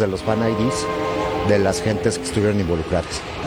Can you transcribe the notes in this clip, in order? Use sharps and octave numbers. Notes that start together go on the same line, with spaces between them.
F2 D#4 C5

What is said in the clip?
de los fan IDs de las gentes que estuvieron involucradas.